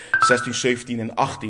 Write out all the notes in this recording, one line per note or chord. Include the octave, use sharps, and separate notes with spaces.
G6
E6
F#6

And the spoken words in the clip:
16, 17 en 18.